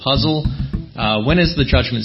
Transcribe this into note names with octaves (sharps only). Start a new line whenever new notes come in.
A2
B2
C3
E3
D#3
E3
D#3
C3
E2